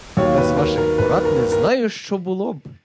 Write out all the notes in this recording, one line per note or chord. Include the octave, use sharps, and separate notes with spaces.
D#2 D#3 F#3 A#3 D#4 C#5
B4
A#4
A#4
B4
A#4
A#4